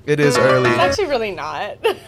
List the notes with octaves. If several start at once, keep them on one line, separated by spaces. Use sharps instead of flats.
B3
B2
D5
B2
C#4